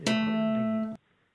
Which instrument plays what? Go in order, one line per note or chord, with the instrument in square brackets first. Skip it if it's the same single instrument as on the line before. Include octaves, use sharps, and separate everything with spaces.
[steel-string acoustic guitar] A3